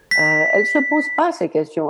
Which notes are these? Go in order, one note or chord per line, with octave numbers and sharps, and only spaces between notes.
B6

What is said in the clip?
euh, elles se posent pas ces questions.